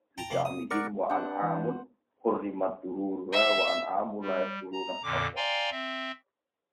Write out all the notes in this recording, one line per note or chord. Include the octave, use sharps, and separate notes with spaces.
G5 A5 A#5
C3 F3 A#3
D#6
A#4 D5 F#5 C#6
C4 D4 G4 B4 C5 F#5
E3
E5
G3
A#5
F2 A#2 D3 D6
D5 F5 G5 G#5 A#5 C6
C4 E5